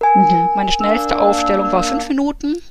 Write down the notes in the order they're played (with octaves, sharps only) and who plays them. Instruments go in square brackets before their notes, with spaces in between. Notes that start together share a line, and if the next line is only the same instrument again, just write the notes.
[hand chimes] A#4 G#5
[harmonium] A#3 D4 [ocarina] E6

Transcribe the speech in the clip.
Mhm. Meine schnellste Aufstellung war fünf Minuten.